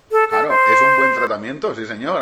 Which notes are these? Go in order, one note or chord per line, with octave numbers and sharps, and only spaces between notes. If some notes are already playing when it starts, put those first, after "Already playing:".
A4
A4
C5